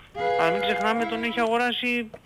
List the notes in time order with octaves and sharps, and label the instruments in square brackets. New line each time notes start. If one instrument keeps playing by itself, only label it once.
[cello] G#4 B4 [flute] F5
[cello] E4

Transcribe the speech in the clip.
Αλλά μην ξεχνάμε τον έχει αγοράσει